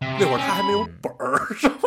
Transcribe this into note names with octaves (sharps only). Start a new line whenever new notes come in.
C3
C4
C#4
B5